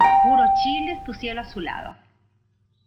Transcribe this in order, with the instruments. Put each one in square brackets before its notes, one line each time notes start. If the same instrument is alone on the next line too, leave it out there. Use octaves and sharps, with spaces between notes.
[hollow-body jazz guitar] G5 A#5